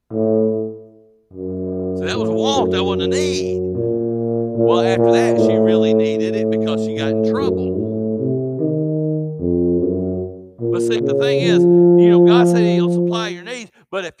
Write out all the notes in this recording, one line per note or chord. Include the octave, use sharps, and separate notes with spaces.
A2
F#2
A2
F#2
F#2
F#2
A#2
A#2
A#2
A2
A2
A2
F#2
A2
C3
D#3
F2
F#2
A#2
C#3
F3